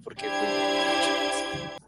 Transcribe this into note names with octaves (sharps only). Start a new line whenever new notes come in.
D4 E4 G4 C5 G#6